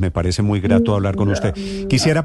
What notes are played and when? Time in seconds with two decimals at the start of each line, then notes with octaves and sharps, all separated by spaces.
0.65 A#3
1.11 G3
1.57 G3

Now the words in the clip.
me parece muy grato hablar con usted. Quisiera